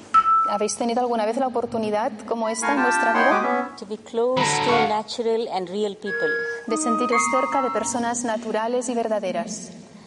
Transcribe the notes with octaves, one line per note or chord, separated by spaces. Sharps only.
E6
B5
A3 E4 A#4 F5 G#5 C#6
F4 G4 G5 A5
D#4 E4 C#5 F#5 G5 C6
G#3 F#4 G4 D6 D#6
B3 C#4 E5
D3 F#3 A#5 B5
F5 F#5 C#6
A#4 G#6
D#4 D#6
A#5 C#6 C7
A#5 E6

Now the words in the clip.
¿Habéis tenido alguna vez la oportunidad como esta en vuestra vida? to be close to natural and real people? De sentiros cerca de personas naturales y verdaderas.